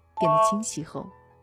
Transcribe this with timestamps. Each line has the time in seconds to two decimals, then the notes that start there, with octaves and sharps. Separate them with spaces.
0.17 A5
0.21 E5
0.25 C#6